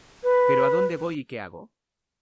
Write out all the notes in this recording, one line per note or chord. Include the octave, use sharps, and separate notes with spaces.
B4